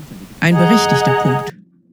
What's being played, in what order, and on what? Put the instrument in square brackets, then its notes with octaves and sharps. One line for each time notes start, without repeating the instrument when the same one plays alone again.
[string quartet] G#4 D#5 F#5 A#5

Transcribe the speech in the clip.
Ein berechtigter Punkt.